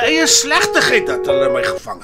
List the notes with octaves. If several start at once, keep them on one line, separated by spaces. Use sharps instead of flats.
A#4
A#4
G#4
F#4
F#4
C#5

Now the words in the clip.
eie slegtigheid dat hulle my gevang